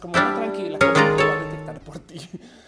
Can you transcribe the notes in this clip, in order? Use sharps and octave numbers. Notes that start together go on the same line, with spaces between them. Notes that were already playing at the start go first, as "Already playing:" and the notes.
G3 D4 E4 G4
C#4 G#4 A#4 C#5
D#3 G#3 F4 D5 D#5 A#5
A4 C#5